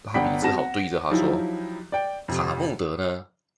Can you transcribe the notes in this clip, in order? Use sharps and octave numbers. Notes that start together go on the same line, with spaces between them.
G1 D4 F#5 G5 B5 B6
G#1 G3 F#4 A5 A#6 E7
F#5
F3 F#3 D#4 E4 G4
D5 G5
F2 C3